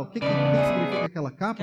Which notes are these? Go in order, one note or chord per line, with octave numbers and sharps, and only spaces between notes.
E2 C#3 D4 D#4 B4 D5
B3
D#4 G#4 C5 E5
B2 G#3 D#4 D5